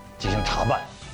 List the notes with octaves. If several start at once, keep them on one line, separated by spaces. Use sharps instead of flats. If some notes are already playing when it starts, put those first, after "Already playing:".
D1 C#3 B3 G#5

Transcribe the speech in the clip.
进行查办、